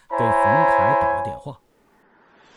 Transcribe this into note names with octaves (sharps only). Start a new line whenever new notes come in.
E4 C5 C#5 G#5 A#5 B5